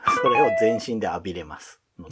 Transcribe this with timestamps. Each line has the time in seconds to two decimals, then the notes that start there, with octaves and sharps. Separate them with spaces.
0.08 D6
0.17 B4
0.26 C#6
0.35 G#5
0.44 E5